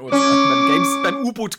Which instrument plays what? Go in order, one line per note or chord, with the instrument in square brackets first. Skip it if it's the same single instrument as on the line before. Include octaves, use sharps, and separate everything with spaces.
[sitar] C#4 [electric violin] D6